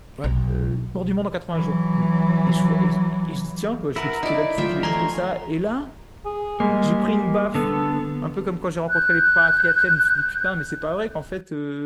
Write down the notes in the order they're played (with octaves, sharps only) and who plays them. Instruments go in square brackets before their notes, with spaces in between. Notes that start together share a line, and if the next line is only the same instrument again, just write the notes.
[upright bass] B1
[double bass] E3 F#3
[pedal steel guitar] E4 A#4 [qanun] B4 F#5
[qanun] D#4 D5 [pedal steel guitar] E4
[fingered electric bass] D3 F#3 A3 [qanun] F4 E5 G5
[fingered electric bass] E3 F3 [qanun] A3 G#5 C6 [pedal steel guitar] A#5
[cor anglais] G#4
[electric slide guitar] G3 A#3 [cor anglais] G#3
[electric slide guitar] D3 B3 [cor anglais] A4
[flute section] F#6 G6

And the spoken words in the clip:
Ouais. Tour du monde en 80 jours. Mm. Et je vois, et, et je dis tiens, je vais cliquer là-dessus, je vais écouter ça. Et là, j'ai pris une baffe, un peu comme quand j'ai rencontré les paratriathlètes. Je me suis dit putain, mais c'est pas vrai qu'en fait